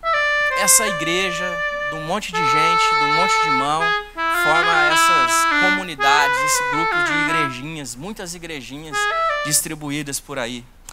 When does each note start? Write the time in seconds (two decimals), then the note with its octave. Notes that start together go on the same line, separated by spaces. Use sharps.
0.04 E5
0.14 D5
0.51 C5
0.87 D5
2.34 A4
3.80 G#4
4.17 E4
4.35 F4
4.54 F4
4.63 G#4
4.73 F4
4.90 E4
5.27 E4
5.52 D4
6.00 G#4
6.19 B4
6.37 C5
6.55 B4
6.74 A4
6.92 F4
7.10 D4
7.28 E4
8.93 G#4
9.11 E5
9.30 D5